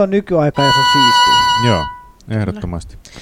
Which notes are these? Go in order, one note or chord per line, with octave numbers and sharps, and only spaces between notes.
B5 F#6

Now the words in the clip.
on nykyaika ja se on siistiä. Joo, ehdottomasti.